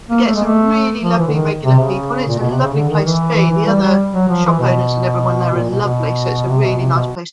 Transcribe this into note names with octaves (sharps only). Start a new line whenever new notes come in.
A#3
A3
G#3
A3
F3
E3
D3
D#3
C3
C#3
A#2
B2
C3
C#3
D3
D#3
E3
E3
E3
G3
G3
F#3
F3
E3
B2
A#2
B2
B2
C3
B2
C3
B2